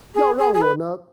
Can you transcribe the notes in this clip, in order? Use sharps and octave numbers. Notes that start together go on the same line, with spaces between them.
G#4
G#4
G#4
B4